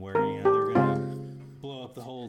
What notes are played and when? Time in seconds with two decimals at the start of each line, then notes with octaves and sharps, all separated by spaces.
0.15 D#3 G#3 C4 A#4
0.45 G4
0.75 C#3 G#3 C4 F4